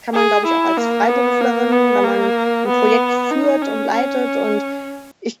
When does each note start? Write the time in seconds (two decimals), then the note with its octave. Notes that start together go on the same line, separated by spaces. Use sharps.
0.14 G#4
0.46 E4
0.77 A#3
1.09 B3
1.40 A#3
1.72 B3
2.04 A#3
2.67 B3
3.31 D#4
3.62 C#4
3.94 C#4